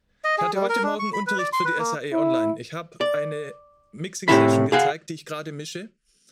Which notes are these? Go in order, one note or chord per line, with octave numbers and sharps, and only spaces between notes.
D#5
G#4
G3
A#4
D4
C#6
B5
B4
D5
C6
B4
A#3
E4
D5
A2 C3 D#3 E4 E5 B5
G#4 F5 F#5